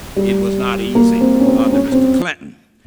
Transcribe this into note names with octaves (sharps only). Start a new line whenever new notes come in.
G3
A#3
C4
C#4
C4
C#4
C4